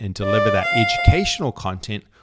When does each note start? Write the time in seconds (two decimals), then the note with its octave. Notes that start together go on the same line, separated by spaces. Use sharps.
0.24 D5
0.63 F5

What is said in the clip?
and deliver that educational content